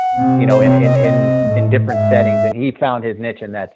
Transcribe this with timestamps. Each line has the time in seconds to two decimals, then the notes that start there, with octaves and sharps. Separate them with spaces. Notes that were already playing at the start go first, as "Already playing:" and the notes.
Already playing: F#5
0.18 C3 C4
0.50 C5
0.62 C3 C4 C#5
0.83 D#5
0.95 C#5
1.04 C3 C4 D#5
1.46 A2 A3
1.88 G#2 G#3 F#5
1.93 E5